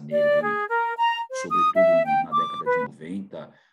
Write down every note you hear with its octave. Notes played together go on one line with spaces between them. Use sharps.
D5
G#4
A#4
A#5
C5
D#6
E5
G5
D6
B4